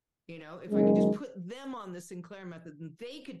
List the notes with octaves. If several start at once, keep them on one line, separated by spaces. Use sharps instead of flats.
F#1 F#2 D#3 G#3